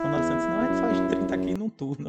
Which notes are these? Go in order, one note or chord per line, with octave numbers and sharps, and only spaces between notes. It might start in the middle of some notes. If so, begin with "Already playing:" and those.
Already playing: E4
E2
E2
E2
F#2
F#2
F#2
F#2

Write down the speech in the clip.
Quando ela disse, não, a gente faz 30 aqui num turno.